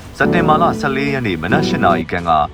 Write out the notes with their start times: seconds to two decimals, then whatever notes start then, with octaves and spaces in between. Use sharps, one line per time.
0.22 E2 B2 F#3 A3 B3 D4
1.50 A2 F#3 G3 B3
1.81 F#3